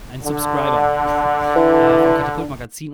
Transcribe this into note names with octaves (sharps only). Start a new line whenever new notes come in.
D3
E3